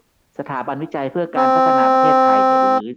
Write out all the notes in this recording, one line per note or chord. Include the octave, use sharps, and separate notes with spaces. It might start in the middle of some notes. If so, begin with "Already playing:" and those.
C4